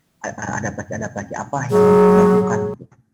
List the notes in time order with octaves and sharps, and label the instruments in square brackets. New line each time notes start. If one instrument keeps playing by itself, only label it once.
[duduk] F#3 [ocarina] G#4